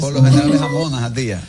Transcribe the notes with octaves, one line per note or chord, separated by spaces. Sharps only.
C3
D4
C#4
B4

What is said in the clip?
Por lo general es jamonas a tía.